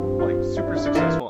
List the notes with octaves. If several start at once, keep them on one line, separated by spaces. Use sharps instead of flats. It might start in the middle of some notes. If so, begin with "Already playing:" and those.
Already playing: G2 F3 C4
F4
E4
D4
E4
D4
E3 A#3 E4 F4